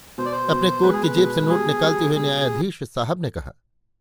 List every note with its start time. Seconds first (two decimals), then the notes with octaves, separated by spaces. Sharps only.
0.18 B2 C5
0.26 D5
0.32 C5
0.51 B2
0.83 G#3 B4
0.93 G#4
1.03 B4
1.17 B2
1.49 G3 G#4
1.82 G3
2.15 G3 G#4